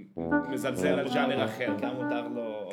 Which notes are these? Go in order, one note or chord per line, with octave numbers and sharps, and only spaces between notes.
E2
D4
F#2
B3
A2
G#2 D4
C#4
D4